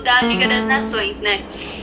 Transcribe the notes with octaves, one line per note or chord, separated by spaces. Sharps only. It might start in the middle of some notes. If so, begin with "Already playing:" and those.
A#3
F#3
A3